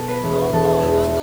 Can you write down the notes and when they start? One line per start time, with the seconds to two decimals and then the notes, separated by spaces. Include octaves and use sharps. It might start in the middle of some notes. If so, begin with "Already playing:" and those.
Already playing: B2 A4
0.08 B4
0.23 E1
0.53 E1 A4
0.83 E2